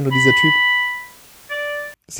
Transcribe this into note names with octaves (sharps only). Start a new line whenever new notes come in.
B5
D5